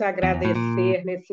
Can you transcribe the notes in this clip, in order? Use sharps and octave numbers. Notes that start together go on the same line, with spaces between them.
E2
E2
A2
A#2